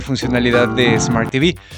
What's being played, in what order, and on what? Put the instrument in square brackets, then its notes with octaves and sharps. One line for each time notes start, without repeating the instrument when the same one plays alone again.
[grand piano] C2 C3 G3
A2 G3 D6 F6
D2 C3 F3 A3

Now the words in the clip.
funcionalidad de Smart TV.